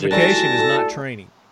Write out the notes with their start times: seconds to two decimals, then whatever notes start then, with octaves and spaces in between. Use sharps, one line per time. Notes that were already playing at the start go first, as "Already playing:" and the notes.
0.11 D#3 G3 A3 E4 F#4 G#5 A5 A#6
0.58 A3 A4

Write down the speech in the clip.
certification is. not training.